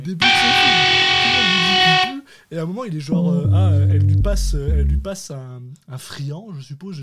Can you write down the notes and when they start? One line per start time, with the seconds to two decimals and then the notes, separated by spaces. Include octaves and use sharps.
0.22 F#4 G5
3.12 F3
3.45 G2
4.20 F#1
4.68 C#2